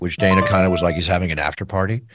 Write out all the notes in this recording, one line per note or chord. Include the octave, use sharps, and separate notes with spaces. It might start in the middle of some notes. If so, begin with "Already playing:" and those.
E5
C6
D5
E5